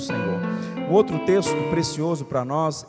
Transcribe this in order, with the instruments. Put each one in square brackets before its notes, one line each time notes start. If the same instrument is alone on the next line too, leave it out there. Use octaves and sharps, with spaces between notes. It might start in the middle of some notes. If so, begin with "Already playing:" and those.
Already playing: [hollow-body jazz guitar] C#4
F3 B4
A3
C4
E4
D3 A#4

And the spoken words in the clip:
Senhor. Um outro texto precioso para nós